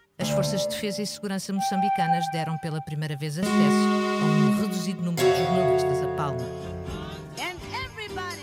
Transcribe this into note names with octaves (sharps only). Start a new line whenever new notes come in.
D2
G5
G#3 F#4
F2 C#3 F#4 C#5 E5 F5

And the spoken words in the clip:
as Forças de Defesa e Segurança moçambicanas deram pela primeira vez acesso a um reduzido número de jornalistas a Palma.